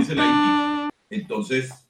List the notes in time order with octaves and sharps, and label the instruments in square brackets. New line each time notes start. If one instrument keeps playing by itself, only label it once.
[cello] D4